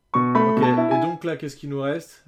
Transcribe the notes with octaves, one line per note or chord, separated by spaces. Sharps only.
B2 C#6
A3 B5
B2
A5
E4
G#5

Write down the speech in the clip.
Ok, et donc là, qu'est-ce qu'il nous reste?